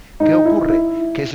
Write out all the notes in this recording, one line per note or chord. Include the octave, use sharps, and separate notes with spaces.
G#2 D#3 D#4
E4
E4